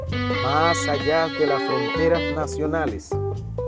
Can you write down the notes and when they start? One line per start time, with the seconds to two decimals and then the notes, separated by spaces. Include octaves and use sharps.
0.13 B3
0.33 C#4
0.94 C#4
2.15 D4